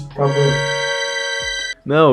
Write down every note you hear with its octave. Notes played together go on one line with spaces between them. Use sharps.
A#4 C#5 G6 B6